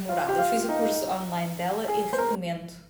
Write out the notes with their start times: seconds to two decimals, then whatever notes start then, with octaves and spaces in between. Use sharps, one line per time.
0.09 F4
0.29 G4
0.39 F4
0.69 D#4
1.88 G#4
2.13 C5
2.18 A#4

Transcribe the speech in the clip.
moral. Eu fiz o curso online dela e recomendo.